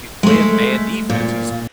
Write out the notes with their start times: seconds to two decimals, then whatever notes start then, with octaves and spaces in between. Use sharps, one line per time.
0.23 G#3 A3
1.10 A#2